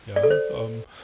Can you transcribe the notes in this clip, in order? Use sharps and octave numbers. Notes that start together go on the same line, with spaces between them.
D5
A4
C5